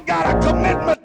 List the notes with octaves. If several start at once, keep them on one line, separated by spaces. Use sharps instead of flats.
A#1 G#2 D#3
D#3